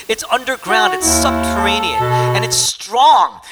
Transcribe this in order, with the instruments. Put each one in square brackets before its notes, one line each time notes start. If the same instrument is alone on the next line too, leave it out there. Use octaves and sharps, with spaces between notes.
[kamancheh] F#4
[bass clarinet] D#2 [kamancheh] E4
[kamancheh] A4
[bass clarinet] B2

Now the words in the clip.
It's underground, it's subterranean, and it's strong.